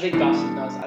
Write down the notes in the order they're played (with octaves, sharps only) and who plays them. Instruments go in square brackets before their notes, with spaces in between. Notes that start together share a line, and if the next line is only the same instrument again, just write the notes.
[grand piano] B2 G3 D4 A4 [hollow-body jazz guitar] E3